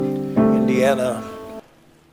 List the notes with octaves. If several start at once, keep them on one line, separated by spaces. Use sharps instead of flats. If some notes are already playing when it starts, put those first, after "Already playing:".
Already playing: D3 G3 C4
D3 G3 A3 C4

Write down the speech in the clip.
Indiana